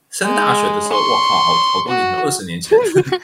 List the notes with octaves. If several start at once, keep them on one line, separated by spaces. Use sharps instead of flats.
G#3
C6 C#6
F#4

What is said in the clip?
升大学的时候，我靠，好好多年前，二十年前。